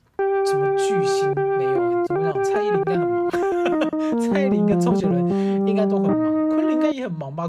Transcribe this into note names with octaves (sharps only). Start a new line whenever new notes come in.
G4
G4
F4
F4
G4
G4
G#4
G4
G4
F4
F4
G4
F4
D#4
D#4
A#3
G3
G#3
F3
G3
G3
F3
G3
D#4